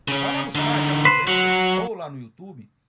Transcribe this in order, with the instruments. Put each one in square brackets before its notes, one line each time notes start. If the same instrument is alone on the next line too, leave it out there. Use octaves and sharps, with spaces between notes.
[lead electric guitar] C#3 C#4
D3 D#4
[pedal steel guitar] B4 C5
[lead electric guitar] F#3 [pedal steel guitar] F#5